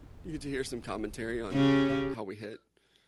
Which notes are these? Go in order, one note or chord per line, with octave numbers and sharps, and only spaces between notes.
C#3 C#4 G4